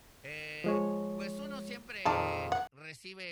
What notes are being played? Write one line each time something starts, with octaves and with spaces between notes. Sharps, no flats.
F3 G#3 C#5
F2 A#2 D#3 D#4 G#4 D5 A5
F#5